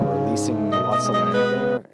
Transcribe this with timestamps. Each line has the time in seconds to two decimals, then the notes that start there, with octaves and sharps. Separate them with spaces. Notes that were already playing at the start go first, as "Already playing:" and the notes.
Already playing: C#3
0.11 G#2
0.41 A3
0.72 B2 D#5
0.93 D#5
1.03 G#3
1.14 D#5
1.34 B3 B4